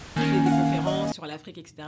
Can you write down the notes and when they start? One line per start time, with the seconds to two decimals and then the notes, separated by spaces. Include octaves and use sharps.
0.16 D#3 A#3 C#4 G#5
0.46 F#5
0.52 F5
0.87 D#5